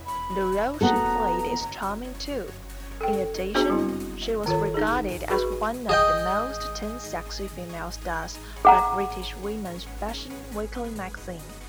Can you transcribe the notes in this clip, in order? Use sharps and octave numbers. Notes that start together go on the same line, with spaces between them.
B5
B3 F#4 A4 A#5
A4 G5
B3 D4 F#4 G#4 C5
G3 C4 E4
D#3 F4 A4 C#5
D#4 G#4
F#4 G#4 B4 B5 C#6
G#4 D#5 G5
G#4 F#5 A#5